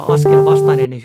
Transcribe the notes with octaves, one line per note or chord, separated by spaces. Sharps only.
D3 A4
G4